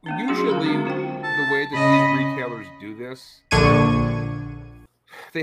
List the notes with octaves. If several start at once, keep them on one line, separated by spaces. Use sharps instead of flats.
A3 B3 D4
F#3 C#4 E4 F#4 G#4 C6
D3 A#4 F5
G#3 C4 D4 D#4 F#4
F4 F#4 C5 G5
A5
C#3 D#5 B5
A#1 D3 D4 C#6 G#6 D#7